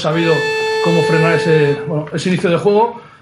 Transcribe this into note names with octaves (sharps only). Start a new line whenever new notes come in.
A4 A5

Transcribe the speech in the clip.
sabido cómo frenar ese, bueno, ese inicio de juego,